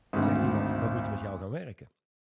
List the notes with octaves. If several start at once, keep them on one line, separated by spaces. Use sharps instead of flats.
G#1 D2